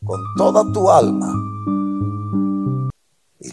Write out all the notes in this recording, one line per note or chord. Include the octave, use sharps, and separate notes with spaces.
G#2
D#6
D6
G3 C4 D#4 D#6
G#2
G3 C4 D#4
D#6
G#2 D6
G3 D4 D6
G#2
G3 D4
C3